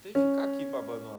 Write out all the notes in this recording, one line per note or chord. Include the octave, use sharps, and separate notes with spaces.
C#4